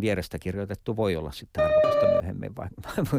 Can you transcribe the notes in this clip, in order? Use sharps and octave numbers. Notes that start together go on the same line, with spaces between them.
D#5
D5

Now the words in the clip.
vierestä kirjoitettu voi olla sitten arvokasta myöhemmin, vai